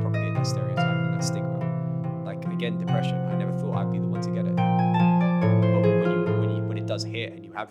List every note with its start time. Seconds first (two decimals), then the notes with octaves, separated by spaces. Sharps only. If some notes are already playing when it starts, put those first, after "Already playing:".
Already playing: A2 E3
0.14 D#5
0.35 C3
0.77 E3 F5
1.19 C3
1.61 E3
2.04 C3
2.45 F3
2.87 C3 F#5
3.31 F3
3.73 A#2
4.15 F3
4.57 A#2 G5
4.79 G#5
4.94 A5
4.99 F3 G#5
5.20 D5
5.41 A2 C#5
5.62 C5
5.83 E3 G#4
6.05 F4
6.26 A2 F4